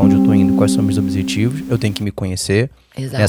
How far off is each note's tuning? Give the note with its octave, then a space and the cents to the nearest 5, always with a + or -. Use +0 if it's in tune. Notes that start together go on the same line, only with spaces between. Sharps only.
G3 +0 C4 +20